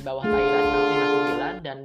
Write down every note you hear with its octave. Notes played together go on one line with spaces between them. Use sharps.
D3 A3 F4 G#4
G#4